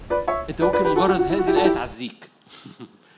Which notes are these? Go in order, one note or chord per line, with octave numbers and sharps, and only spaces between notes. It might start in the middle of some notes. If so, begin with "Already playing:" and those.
B4 D5
C#5 E5
B4 D5
B4 D5
G4 B4
F#4 A4
F#4
F#4
E4
F#4
E4 G4
F#4 A4
E4 G4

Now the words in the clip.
أنت ممكن مجرد هذه الآية تعزيك